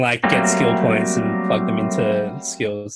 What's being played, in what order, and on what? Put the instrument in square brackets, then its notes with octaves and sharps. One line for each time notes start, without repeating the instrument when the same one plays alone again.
[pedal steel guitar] F#3 G3 A3 A#3 C4